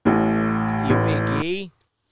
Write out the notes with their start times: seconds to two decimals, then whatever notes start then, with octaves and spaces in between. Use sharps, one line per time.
0.05 A1 A2
0.90 A1 A2